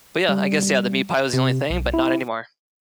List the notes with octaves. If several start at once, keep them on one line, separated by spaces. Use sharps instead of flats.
G3
C3
B1
E4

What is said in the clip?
But yeah, I guess yeah, the meat pie was the only thing, but not anymore.